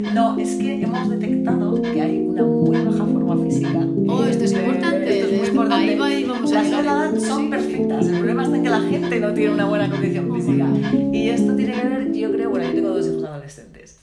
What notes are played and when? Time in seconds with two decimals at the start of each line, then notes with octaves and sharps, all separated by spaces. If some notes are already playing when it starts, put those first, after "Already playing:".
Already playing: G#3
0.15 C4
0.37 F4
0.60 G#3
0.82 F3
1.04 G#3
1.27 C4
1.49 F3
1.72 A#3
1.94 D#4
2.17 F#4
2.39 A#3
2.62 E3
2.84 G#3
3.07 C4
3.29 E3
3.51 C#3
3.74 E3
3.96 G3
4.19 A#3
4.42 G3
4.64 C4
4.87 E4
5.09 G4
5.31 G#3
5.54 C#4
5.76 E4
5.99 G4
6.22 B3
6.43 D4
6.66 F4
6.89 G#4
7.11 A3
7.34 D4
7.56 F#4
7.78 A3
8.01 F3
8.23 A#3
8.46 D4
8.69 G4
8.91 F3
9.13 A#3
9.36 D4
9.59 F3
9.80 C#3
10.03 F3
10.26 A#3
10.48 C#3
10.70 G#3
10.93 C#4
11.15 F4
11.38 G#3
11.61 A3
11.83 C#4
12.05 E4
12.28 G4
12.50 B3
12.73 E4
12.95 G4